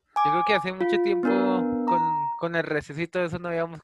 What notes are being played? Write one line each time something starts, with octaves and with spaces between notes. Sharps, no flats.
G#5 D6
F4
B3 D4 A#4
A#5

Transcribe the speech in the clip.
Yo creo que hace mucho tiempo con, con el receso y todo eso no habíamos